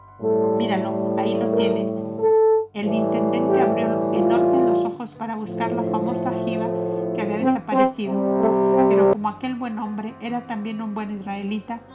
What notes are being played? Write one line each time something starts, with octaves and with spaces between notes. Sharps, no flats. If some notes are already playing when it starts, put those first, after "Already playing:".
A2 G3 A4
A#4
A4
A2 E3 G3
G4
F4
A2 F3
C4
C4
C3 G3
A3
C4